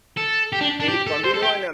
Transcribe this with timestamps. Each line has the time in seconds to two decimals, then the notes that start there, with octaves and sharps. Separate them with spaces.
0.17 A4
0.52 G4
0.61 D4
0.80 D4
0.88 G4
1.07 A4
1.24 C5
1.34 A4
1.42 G4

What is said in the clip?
ele continua no